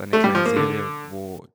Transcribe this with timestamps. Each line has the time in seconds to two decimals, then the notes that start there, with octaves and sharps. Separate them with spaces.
0.13 A3
0.24 G3
0.35 F3
0.46 A#3
0.56 D3